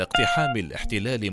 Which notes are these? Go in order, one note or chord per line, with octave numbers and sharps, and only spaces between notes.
F5